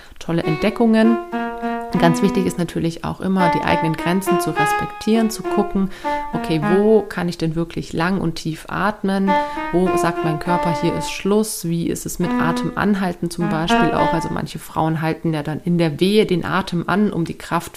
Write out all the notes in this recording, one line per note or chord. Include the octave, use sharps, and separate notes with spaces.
F#4
F4
A#3
A#3
B3
D4
D4
D#4
F4
G#4
F#4
F4
D4
A#3
G#3
D4
D#4
F4
F4
D4
B3
G#3
A#3
D4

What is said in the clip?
tolle Entdeckungen Ganz wichtig ist natürlich auch immer, die eigenen Grenzen zu respektieren, zu gucken, okay, wo kann ich denn wirklich lang und tief atmen? Wo sagt mein Körper, hier ist Schluss? Wie ist es mit Atem anhalten zum Beispiel auch? Also manche Frauen halten ja dann in der Wehe den Atem an, um die Kraft